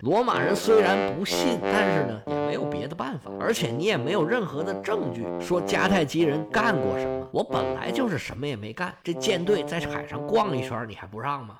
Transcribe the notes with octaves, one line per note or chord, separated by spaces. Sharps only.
F2
G2
F2
G2
D3
D3
G2
A#2
A#2
G2
F2
F2
G2
G#2
C3
C3
A#2
C3
D3
D3
D3
C3